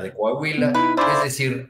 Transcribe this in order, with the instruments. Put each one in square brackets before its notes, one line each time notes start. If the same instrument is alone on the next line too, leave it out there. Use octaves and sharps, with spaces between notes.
[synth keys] C3 B3
[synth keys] D#4 E4 [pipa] B4
[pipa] C#3 E4 [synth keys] D4 [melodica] C5 D5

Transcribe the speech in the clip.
de Coahuila, es decir,